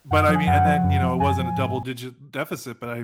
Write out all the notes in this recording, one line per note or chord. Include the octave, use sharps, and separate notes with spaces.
F#2 F#5
D#6
F3
G#5
F#2 F#5
F3
F#2
F3
F#2 G#5
F3
G#2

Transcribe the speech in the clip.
But I mean, and then you know, it wasn't a double digit deficit, but I